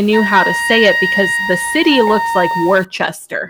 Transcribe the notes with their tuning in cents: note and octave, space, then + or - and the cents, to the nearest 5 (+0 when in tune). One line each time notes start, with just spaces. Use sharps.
A#5 +10
A#5 -15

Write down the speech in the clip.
knew how to say it because the city looks like Worcester.